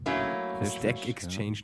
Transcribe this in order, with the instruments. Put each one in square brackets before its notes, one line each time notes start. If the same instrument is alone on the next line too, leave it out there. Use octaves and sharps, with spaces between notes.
[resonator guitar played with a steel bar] F#3 A3 A#3 C#4 E4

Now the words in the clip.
Stack Exchange ja.